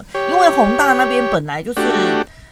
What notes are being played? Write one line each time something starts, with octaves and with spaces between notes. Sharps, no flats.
G4 C#5
A3 D4 F#4 G4